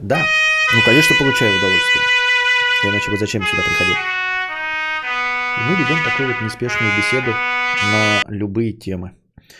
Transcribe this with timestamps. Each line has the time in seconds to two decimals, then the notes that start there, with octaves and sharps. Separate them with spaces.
0.14 D#5
0.68 B4
1.23 B4
3.41 G#4
3.95 F#4
4.49 D#4
5.04 B3
6.67 G#3
7.22 B3
7.76 B3